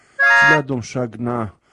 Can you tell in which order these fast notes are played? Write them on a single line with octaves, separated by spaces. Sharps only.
C#5 F5 D#6 A#5